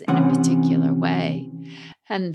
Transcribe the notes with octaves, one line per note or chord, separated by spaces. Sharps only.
C3 E3 C#4 F#5